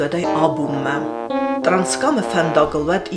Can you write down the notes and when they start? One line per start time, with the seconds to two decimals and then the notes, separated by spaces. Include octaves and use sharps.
0.24 G3 D#4 A4
0.60 A#2
1.30 C4 C#4
1.62 C3
2.20 A#2